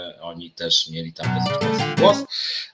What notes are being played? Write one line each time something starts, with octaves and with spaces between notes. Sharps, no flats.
F#2 B2 F#3
C#3 D5
C#3 A3 A4
D3 F4 G4
E3 A3 C4
C#4